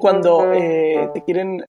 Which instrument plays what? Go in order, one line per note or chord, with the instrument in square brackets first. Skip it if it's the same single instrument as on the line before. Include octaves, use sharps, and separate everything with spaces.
[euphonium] G3
F#3
D3